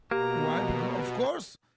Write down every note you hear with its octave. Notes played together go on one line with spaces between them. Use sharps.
B2 A#3 G4 A#5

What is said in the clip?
why? Because of course,